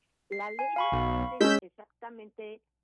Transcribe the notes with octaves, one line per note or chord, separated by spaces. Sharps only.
C7
G#5
F5 B5 C#6
B1
G#3 C#4 E6 G6 B6